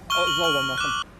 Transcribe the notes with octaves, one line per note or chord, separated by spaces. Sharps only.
C#6 F6 G7
F#7
C#6 F6 F#7
D6 F#6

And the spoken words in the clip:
sauber machen.